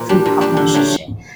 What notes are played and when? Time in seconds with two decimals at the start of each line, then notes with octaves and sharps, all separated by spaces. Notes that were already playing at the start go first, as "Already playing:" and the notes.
Already playing: A#2
0.09 G3 D4 G4
0.26 A#2
0.41 G3 D4 G4
0.57 D3
0.74 F#3 A3 D4 G4